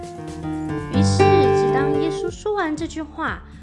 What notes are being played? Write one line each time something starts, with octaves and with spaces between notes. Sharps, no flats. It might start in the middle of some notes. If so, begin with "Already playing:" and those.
Already playing: F4
D#3
D#3
D3
G2
D3 G4
D3
D2
D3